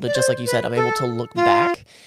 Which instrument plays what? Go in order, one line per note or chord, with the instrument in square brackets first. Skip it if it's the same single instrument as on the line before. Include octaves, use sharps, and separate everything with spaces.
[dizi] D5
C5
B4
A4
F4